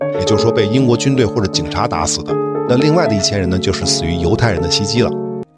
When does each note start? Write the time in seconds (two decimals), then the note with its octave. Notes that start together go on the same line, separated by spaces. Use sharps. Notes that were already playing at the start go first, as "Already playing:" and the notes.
0.01 D3 C#5
0.15 A4
0.27 G#4
0.39 A3
0.77 D3
1.15 A3
1.53 D3
1.91 A3
2.29 D3 G#4
2.55 A4
2.68 A3
2.80 A4
3.05 C#3 E5
3.44 F#3 A3
3.81 C#3
4.19 F#3 A3
4.57 C#3 A4
4.96 F#3 A3